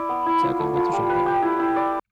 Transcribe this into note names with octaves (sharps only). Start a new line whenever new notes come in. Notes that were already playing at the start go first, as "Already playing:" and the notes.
Already playing: E4 D5
B3
E4
F4
A3
F4
G3
B4
G4
E4
E4
D5